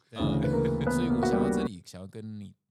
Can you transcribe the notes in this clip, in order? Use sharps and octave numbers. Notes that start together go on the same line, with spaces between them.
D2 C#3 E3
B4
A#3 A#4
B3 B4
A#3 A#4
F#4
G3 G4